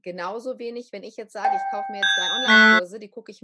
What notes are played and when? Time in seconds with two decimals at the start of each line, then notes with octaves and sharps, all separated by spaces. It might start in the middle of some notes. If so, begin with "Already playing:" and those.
1.45 G5
2.03 G6 G#6
2.48 A3 F#6 B6 C7